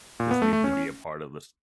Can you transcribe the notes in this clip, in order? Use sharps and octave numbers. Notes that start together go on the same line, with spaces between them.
A#2
B3
A3
A3
C#4